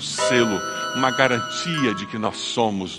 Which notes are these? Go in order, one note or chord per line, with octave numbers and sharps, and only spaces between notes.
G4 B4 C5 D#5 B5 E6 F#6
C#6 G#6